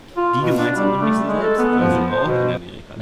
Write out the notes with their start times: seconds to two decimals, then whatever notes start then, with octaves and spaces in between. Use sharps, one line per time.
0.17 F4
0.42 B2
0.58 D4
0.76 G3
1.02 A3
1.28 G#3
1.43 A4
1.58 B3
1.79 F3
2.11 C5
2.26 B2